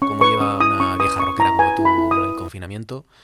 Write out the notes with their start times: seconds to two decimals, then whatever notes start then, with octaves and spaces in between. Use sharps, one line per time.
0.02 C#4 C#6
0.21 B4 C#6
0.40 C#4 D#6
0.60 E4 D#6
0.80 C#4 C#6
1.00 B4 D#6
1.19 C#4 C#6
1.39 E4 A#5
1.59 B4 G#5
1.79 E4
1.85 B5
1.98 E4
2.11 D#6
2.18 B4